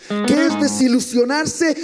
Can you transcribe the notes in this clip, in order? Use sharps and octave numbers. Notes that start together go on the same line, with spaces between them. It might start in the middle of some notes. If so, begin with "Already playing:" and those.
G#3
B3
C#4
G#2 D#4